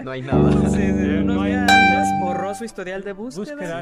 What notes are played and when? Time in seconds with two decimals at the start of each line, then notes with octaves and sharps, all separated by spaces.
0.32 D2 G2
1.68 G5